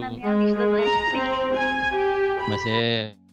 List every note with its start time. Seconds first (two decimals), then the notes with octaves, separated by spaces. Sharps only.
0.24 G#3
0.55 G#3
0.83 A#5
1.16 C4
1.54 G#5
1.95 G4
2.41 B5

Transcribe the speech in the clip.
na minha lista do Netflix. Mas é,